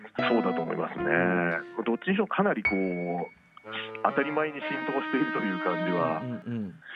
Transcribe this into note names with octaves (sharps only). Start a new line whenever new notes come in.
B3 E5
F4
C#7
A2
C#3
D#4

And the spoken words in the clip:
そうだと思いますね。どっちにしろかなりこう、当たり前に浸透しているという感じはうんうん